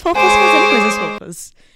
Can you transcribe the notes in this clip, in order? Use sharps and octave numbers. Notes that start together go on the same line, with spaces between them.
G#3 C5 C#5 G#5 D6